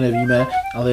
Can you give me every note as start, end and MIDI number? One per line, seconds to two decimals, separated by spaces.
0.12 0.25 77
0.26 0.36 91
0.38 0.49 72
0.50 0.62 78
0.63 0.75 79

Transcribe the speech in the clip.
nevíme, ale